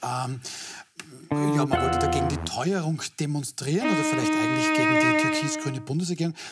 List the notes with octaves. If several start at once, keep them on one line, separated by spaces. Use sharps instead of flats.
D3
E2 F4 F#5 E6
D#4
D#4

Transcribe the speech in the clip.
Ähm, ja, man wollte dagegen die Teuerung demonstrieren oder vielleicht eigentlich gegen die türkis-grüne Bundesregierung.